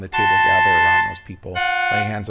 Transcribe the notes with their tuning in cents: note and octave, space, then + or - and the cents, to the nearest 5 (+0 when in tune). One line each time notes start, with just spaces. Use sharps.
F#4 +0 A5 +0 C6 +0
F4 +30 F#5 +0